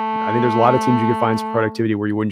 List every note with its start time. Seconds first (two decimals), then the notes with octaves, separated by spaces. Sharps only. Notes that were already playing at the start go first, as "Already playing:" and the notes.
Already playing: A3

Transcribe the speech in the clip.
I think there's a lot of teams you could find some productivity where you wouldn't